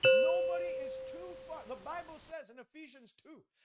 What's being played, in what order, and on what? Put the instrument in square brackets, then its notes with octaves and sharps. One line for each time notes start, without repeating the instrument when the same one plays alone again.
[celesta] C5 E7 F#7